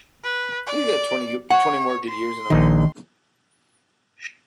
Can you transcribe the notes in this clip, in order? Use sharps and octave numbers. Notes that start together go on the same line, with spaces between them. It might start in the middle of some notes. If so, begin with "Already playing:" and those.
B4
D5
C#5 F#5
C6
A#1 D#3 D#4